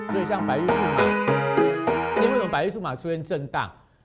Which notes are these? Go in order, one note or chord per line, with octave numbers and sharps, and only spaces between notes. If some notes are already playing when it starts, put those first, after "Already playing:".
Already playing: G#3 A4
G#2
G#2
E2 A#4
G#3 B4
C#3 A#4
E3 G#4
E2 A#4
G#3 B4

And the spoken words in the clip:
所以像白玉数码，今天为什么白玉数码出现震荡？